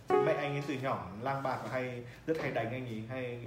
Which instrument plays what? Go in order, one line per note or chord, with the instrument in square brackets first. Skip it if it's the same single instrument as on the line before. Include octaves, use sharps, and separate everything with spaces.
[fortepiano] F#4 G#4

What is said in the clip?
mẹ anh ấy từ nhỏ lang bạc và hay rất hay đánh anh ấy hay